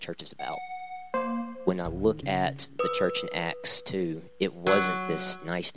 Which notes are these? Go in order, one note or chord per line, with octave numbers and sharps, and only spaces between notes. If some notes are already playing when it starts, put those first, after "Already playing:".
F#5
A#3 C5
D1
D#3
C#3
B4 D#6
F#3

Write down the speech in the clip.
church is about. When I look at the church in Acts 2, it wasn't this nice,